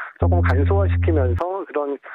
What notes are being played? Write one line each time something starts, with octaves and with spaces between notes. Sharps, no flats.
F2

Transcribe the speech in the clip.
조금 간소화시키면서 그런